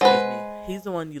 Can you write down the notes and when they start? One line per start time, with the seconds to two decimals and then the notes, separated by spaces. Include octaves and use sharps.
0.01 G#3 B4 C5 F#5